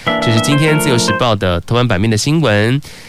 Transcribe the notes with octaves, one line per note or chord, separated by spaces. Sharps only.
E3 A#3 D4 E5
E5
E5
C5
F3 A3 D4 A#4
C5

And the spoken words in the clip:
这是今天自由时报的头版版面的新闻。